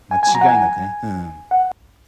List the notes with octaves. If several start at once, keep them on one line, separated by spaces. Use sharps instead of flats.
G#5
G#5
A#5
F#5
G#5
F#5